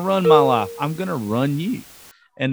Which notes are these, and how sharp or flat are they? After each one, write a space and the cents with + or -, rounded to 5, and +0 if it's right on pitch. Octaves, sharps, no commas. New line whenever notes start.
A#4 +0 E6 +0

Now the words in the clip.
run my life. I'm going to run you. And